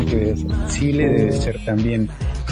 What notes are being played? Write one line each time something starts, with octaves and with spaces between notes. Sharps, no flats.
D#2
A1 C#3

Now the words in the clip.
Que debe ser sensible, debe ser también